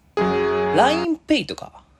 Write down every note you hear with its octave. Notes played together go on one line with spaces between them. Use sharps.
F#2 F#3 G#4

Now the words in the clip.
LINEPay とか、